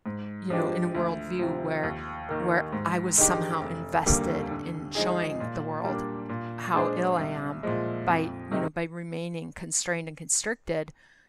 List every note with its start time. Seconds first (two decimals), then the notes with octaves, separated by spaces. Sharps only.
0.06 G#2
0.50 F3 G#3 D4 G4
0.95 D2
1.39 C3 F3
1.83 D#2
2.29 D#3 A#3
2.73 G#2
3.18 D#3 G#3 D4 G4
3.61 F1
4.06 D#2 D3 G3 A#3
4.51 D3
4.95 F3 G#3 D#4 G#4
5.40 A#2
5.84 G3 A#3 D4
6.29 A#2
6.73 G#3 D4 G#4 C5
7.18 C2
7.63 A#2 F3 G#3
8.07 F2
8.52 C3 D#3 G#3